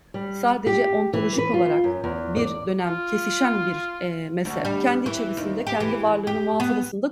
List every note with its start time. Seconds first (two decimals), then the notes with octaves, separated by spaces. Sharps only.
0.14 G3
0.67 G4
1.13 E3
1.38 B4
1.54 F4
1.84 F#2
2.04 E2
2.37 D5
2.86 F4
4.45 D2
4.65 G3
5.06 E3
5.37 D#2
5.67 G4
5.80 E3
6.27 G4
6.60 B3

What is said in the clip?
sadece ontolojik olarak bir dönem kesişen bir e, mezhep kendi içerisinde kendi varlığını muhafazasını da